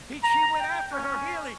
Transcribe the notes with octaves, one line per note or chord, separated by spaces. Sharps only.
A#5
G5
C#4